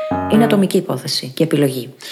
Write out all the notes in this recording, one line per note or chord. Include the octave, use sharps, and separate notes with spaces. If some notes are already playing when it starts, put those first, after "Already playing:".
Already playing: D#5
F#2
D3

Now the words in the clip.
είναι ατομική υπόθεση και επιλογή.